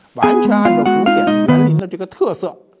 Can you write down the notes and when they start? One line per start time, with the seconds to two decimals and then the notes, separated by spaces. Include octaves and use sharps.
0.23 B3 G#4 G#5
0.45 G#3
0.65 B3 F4 F5
0.86 G#3 F#4 F#5
1.06 D#4 F4 F5
1.27 G#3 D#4 D#5
1.48 D#3 B3 B4